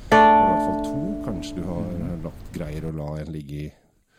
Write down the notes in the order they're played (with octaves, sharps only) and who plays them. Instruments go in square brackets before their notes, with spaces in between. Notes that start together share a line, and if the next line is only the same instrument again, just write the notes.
[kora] A3 D4 D5